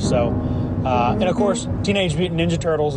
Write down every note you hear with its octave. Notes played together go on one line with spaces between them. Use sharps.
E2 C3 D#3 G3
G#3
G#3
A3
A#3